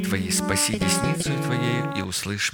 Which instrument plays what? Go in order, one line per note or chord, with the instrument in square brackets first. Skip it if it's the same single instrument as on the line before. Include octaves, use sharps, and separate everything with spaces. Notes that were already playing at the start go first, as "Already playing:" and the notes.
Already playing: [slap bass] F#3 G#3
[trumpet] D4
[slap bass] G#3
[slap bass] F3 G3 [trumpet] C#4
[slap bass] E3 F#3
F3
[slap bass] D3 E3 [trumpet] C#4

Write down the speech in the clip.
Твои, спаси десницу Твоею и услышь